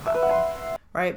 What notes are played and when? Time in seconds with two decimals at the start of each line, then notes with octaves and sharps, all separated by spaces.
0.06 E5
0.14 B4
0.23 F#5
0.31 C6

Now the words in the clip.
happen, right?